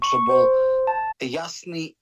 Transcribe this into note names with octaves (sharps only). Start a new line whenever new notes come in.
C#6
C5
A5